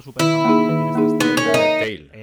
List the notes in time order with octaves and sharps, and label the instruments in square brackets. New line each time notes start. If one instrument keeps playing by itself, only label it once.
[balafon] D#3 [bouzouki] E4
[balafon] A#3 D#4 G#4
D#3
A#3 D#4 G#4
[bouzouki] B3 [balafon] D#4
[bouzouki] C#4
[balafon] A#4 C#5 E5
[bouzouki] D#4